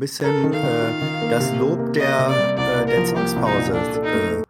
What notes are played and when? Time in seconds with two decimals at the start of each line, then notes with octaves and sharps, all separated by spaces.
0.23 A4 A#4
0.44 D#3
0.53 F5
0.63 D#3
0.82 F4
1.01 D#3
1.22 A#3
1.40 C3
1.60 A#3
1.79 A#3
1.99 A#3 D#5
2.18 C3
2.29 D5
2.38 G3
2.57 C2 D5
2.78 A#3
2.87 A#4
2.97 F3
3.17 A#3 G4
3.36 C2
3.45 D#4
3.55 A#2
3.74 D4 A4
3.94 A4
4.04 D#4
4.14 A3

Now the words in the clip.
bisschen äh, das Lob der äh, der Zwangspause äh,